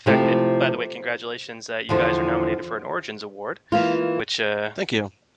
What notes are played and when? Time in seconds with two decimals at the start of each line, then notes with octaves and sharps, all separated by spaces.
0.06 C3 F3 A3 E4 G4
1.89 E2 D3 F3
3.72 E3 A#3 F4